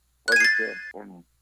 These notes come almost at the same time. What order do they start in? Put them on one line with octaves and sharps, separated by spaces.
F#6 G#6 D#7 C7 A6